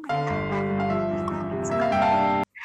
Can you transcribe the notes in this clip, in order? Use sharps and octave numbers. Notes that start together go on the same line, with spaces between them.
D3 F5
G1
G3
G2
F5
F3 E5
E2
E2
C3
A#3 E5
F5
G2 E5 G5
F5 A5
D4